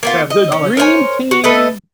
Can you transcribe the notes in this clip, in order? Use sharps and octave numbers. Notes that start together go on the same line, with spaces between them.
A#3 B3 F4
D#5
C#4
A#4 C5 C#5 G#5
F#4
A3 A4 B4 D#5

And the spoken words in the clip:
So the I'll dream team.